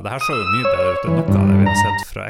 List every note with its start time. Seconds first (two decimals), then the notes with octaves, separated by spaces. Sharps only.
0.21 D#6
0.33 E6
0.65 C#5
1.07 E3
1.28 G2
1.66 A#5